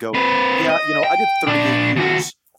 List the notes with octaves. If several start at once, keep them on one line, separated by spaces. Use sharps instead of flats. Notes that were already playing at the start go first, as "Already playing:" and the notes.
C4 B4
D#5
G5
A#2 D4
D#2 F#4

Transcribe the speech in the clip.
go, "Yeah, you know, I did 38 years